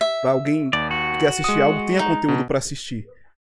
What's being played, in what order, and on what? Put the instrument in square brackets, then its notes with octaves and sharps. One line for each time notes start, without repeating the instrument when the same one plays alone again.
[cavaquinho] E5
[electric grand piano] D#2 [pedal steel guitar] D5
[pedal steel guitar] F#4
[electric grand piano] G#3 D#6
[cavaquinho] D#4
[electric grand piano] B2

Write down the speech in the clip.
para alguém quer assistir algo, tenha conteúdo para assistir.